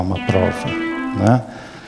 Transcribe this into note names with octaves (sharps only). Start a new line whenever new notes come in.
B3
A3
B3
D4
E4
C4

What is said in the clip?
uma prova. Né?